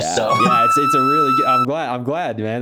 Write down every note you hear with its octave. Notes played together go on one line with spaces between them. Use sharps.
C#6
D#6
E6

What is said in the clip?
Yeah, so yeah, it's it's a really good, I'm glad I'm glad, man.